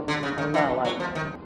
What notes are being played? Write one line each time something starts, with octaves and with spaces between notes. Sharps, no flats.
D3
C#3
D#3
E3
F#3
F3
D#3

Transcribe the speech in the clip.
الله وایي